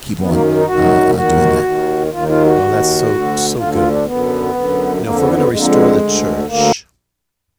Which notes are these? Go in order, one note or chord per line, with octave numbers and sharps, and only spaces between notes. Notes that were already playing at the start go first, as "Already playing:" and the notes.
F#2 D#3 B3
A#3
D#4
F#2 D#3 F#4
D#2 D#3 F#4
D#2 D#3
D#2 D#3 F4
D#4
F4
F#4
D#2 D#3
D2 D3
D2 D3 F4
F4
D4
F#2 D3 B3
F#2 D3
B3
F2 D3 A#3
B3
D4
B3
F2 D3 G#3
A#3
G#3
D2 D3
D2 D3 A#3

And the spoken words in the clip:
Keep on uh, uh, doing that. Well, that's so so good. You know, if we're going to restore the church